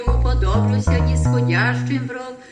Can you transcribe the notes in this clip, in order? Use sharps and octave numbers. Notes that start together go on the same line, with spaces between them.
A#1
G#2
E2
D#2
B2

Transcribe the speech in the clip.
уподоблюся нисходящим враг,